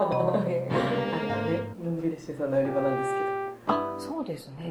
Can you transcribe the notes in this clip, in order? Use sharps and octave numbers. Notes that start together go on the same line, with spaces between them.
C3 D#5 B5
C#2 G3 A#3 B3
G#2 C5 F5
A#2 G4
G2 B3 E4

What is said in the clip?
あのね、のんびりしてそうな売り場なんですけど。あ、そうですね。